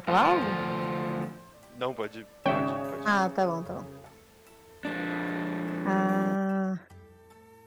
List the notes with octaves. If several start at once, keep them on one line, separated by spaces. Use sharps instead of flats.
D2 F3
G#1 C#3 C#4 F#4 C#5 D5 E5 G5
F2 D4